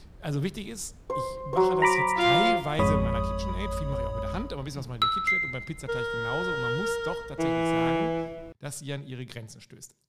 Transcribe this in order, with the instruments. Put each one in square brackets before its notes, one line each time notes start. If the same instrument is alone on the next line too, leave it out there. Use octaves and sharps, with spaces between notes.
[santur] C5
F#3 C5
[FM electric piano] A#5 B5 D6
[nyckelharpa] F4 F5
[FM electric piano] G#1 F2 G#3 C#5 B5 D#6
[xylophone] E6
C7
[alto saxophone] A#4
E3